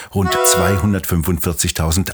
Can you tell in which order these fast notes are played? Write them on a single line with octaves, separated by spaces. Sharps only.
F#4 E5 B4 F5